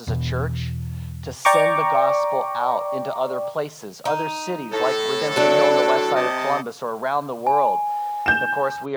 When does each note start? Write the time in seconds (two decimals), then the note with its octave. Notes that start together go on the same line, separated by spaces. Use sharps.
0.07 E2 B2 E3
1.45 D5 G5 A#5 C#6 D6
4.05 D#4
4.72 A2 A4
5.36 F#3 D4
6.16 C3 D#5 A5
7.47 G#5
8.26 G6 E7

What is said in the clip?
as a church to send the gospel out into other places, other cities like Redemption Hill in the west side of Columbus or around the world. And of course, we